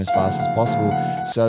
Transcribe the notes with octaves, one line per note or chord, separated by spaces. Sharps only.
F5
D#2 C#3 F3 A3 F#5
F5
D#2 C#3 F3 A3 F5
F#5
F#5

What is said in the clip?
as fast as possible. So